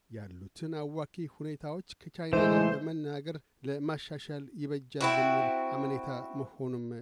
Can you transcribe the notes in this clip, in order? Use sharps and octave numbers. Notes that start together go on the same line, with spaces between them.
A2 D#3 E3 G#3 A3 C5
C4 E4 F#4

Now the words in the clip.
ያሉትን አዋኪ ሁኔታዎች ከቻይና ጋር በመናገር ለማሻሻል ይበጃል በሚል አመኔታ መሆኑም